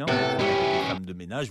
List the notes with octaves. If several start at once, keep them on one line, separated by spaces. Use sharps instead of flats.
A2 C3 B3 A4
B3 C#4 E4 G4